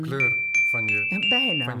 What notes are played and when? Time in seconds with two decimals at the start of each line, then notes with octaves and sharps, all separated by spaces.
0.20 D7
0.55 D7
0.89 E7
1.23 F7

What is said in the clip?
kleur van je, Bijna. van